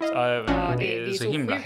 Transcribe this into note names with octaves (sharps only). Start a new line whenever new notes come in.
E4 D#5 F5
A1 C#4 D4 F4 F#4 F#5
B2